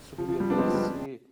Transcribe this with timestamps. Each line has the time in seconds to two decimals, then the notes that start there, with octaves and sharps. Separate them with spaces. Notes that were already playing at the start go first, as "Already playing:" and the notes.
0.18 F3
0.29 F3
0.40 G3
0.50 B3 D4
0.58 G#3 C4
0.67 F3
0.74 G3